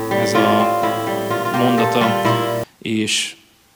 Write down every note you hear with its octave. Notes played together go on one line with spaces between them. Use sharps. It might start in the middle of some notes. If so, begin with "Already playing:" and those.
Already playing: A2 C4
G3
A2 F4
C4
A2 E4
G3
A#2 F4
F4
A#3 G4
A#2 A4
G3 F4
A#2 E4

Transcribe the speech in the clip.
ez a mondata, és